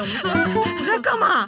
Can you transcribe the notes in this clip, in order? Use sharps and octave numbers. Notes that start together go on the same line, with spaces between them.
F#3
E4
F#3
A4
F4